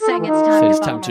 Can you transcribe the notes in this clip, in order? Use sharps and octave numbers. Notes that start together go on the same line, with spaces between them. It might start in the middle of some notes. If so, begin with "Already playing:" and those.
A4
F4
E3
D#4